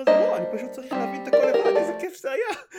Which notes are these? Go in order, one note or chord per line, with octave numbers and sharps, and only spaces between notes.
G3 A#3 D4 C5 D#5
G3 C4 D#4
A#4 D5
A4 C5
G4 A#4
G4 A#4
F3 A3 D5